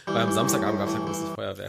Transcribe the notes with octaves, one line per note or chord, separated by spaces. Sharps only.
E3 G3
E3
A2
A2
E3
E3